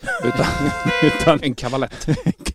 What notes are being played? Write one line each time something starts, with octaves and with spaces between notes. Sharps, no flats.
C5 F5
B4